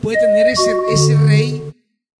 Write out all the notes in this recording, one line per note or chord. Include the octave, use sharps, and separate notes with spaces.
D#5
F#4
D3